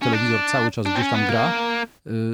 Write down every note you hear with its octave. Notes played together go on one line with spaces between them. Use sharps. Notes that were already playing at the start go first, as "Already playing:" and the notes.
C#4
D4
D4
C4
C#4
B3
A#3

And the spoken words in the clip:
telewizor cały czas gdzieś tam gra. Y,